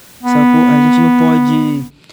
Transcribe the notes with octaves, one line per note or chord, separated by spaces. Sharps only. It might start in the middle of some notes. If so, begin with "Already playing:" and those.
B3